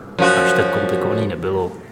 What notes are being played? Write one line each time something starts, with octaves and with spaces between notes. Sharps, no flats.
F#2 F3 F#4